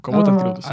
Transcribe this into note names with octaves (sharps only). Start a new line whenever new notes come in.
G#3
G3
F#3